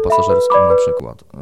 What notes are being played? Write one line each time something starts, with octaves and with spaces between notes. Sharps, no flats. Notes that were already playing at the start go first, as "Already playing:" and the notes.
Already playing: A4
E5 B5
B4
D5 B5 D6
B4